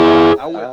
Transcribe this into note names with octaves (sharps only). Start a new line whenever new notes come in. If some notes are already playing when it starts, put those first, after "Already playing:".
Already playing: E4 G#4